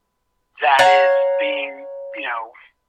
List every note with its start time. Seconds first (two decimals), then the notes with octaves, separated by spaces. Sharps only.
0.79 C#5 F5 F#5 A#5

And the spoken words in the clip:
that is being, you know,